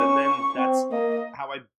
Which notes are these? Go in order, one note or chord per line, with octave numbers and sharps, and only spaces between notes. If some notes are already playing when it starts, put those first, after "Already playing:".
Already playing: C#4 C#6
C4
A#3 D#5